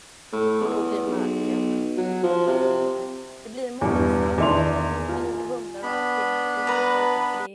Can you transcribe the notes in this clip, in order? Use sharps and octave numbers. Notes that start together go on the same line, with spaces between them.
A2
E2
B1
F#3
F3
C3
E2 G2 B2
E2 D#3 D4 E5 C6 F7
F4 G#5
B3 D4 B5
B4 A#5